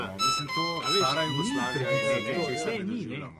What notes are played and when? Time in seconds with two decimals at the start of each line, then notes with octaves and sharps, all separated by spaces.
0.19 E6
0.50 C6
0.83 E6
1.17 B5
1.51 A5
1.84 C#5
2.34 F5